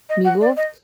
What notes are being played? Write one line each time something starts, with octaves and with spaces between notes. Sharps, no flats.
D#5
F#5
D5
D#5